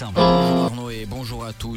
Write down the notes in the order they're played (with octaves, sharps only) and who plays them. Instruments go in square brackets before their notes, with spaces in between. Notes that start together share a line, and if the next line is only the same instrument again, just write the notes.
[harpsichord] F3 A#3 E4 G#4 [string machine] C4